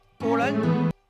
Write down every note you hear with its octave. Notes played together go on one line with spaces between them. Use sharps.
A2 C#4
G#3
A3
E3 B3